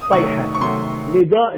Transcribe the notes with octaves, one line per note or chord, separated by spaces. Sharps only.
D#6
C3 D#3 F#3 A3 C#6
C#6
C3 D#3 F#3 A3 C6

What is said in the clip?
صيحة. نداء